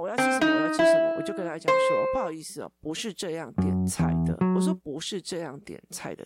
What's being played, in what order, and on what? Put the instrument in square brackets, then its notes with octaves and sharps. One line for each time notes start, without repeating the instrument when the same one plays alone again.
[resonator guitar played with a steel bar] C4
D#4
E4
C5
[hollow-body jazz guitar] F#2
E2
F#3